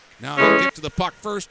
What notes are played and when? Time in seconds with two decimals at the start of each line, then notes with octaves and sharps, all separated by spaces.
0.38 A2 E3 G#3 C#4